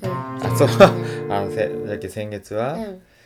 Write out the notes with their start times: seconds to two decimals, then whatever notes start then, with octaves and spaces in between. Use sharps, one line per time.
0.04 C3
0.43 A#2 D3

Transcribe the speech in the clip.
うんあ、そうそうですね。あの、せ、だっけ先月は、うん